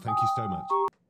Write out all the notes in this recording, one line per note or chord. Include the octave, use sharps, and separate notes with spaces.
G5 G#5 D#6
G4 A#5 C#6